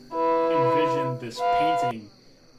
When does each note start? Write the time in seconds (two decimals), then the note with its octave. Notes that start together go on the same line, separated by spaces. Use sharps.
0.15 E4 B4
1.38 B4 F5